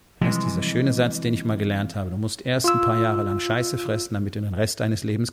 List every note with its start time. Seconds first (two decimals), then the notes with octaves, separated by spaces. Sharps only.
0.21 C3 E3 F3 G3 G#3
2.64 F4 E6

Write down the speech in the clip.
Das ist dieser schöne Satz, den ich mal gelernt habe. Du musst erst ein paar Jahre lang Scheiße fressen, damit du den Rest deines Lebens